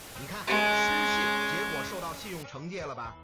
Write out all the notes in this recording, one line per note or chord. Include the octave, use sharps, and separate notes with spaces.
G#3 C#4